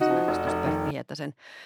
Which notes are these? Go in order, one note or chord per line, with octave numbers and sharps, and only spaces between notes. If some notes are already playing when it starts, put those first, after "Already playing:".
Already playing: D#4 F#4
F3
F1
F1
D#3